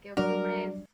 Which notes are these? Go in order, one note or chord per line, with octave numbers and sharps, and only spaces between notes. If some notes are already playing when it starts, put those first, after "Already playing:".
F#3 G3 D4 F#4 A#4 D5